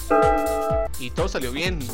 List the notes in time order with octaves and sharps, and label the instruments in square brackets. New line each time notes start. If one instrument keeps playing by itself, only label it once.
[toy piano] D4 A4 B4 [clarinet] E5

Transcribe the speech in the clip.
Y todo salió bien.